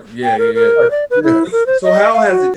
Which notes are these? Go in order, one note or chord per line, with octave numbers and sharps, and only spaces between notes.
G5
A#4
A#4
D5
B4
E4
A#4
C5
D#5
F5
F#4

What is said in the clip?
of work. Yeah, yeah, yeah. Yeah. So how has it?